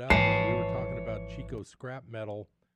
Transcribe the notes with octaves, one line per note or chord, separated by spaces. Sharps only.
G#1 E3 F3 C#5 A5 C7